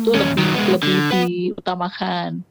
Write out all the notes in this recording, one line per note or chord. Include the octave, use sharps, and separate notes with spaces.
D#2 C#4
D#3 F#3
G#3 B3
D3
B4 F#5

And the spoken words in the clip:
Itu lebih lebih diutamakan.